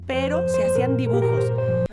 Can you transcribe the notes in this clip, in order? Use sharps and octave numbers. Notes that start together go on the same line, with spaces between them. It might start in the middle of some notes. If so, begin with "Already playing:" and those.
Already playing: F2
F3 C5
C5
G2
C5
A#2 A#4
A#2 A#4
G4
A#4
G2 C5
C5
F3